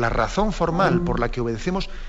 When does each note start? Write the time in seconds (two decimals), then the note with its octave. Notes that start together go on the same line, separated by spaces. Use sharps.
0.72 C4
0.78 E3
0.84 F3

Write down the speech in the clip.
La razón formal por la que obedecemos